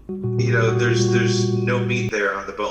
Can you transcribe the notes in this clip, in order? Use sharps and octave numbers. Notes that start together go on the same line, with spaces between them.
G3 F#4
A#2 F#4
A#2 G4
A#2 G4
A#2 F#4
A#2 F4
G3
F#4
G3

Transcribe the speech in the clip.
you know there's there's no meat there on the bone.